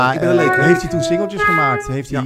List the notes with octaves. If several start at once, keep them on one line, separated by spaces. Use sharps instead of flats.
F#4
E4
G#4